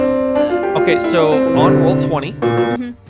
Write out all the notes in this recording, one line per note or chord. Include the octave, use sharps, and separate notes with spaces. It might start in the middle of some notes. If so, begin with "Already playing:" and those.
Already playing: C4 D4
D4
F4
G4
F4
F4
E4
D4
C4
E3
C3
D3
A#2
A#2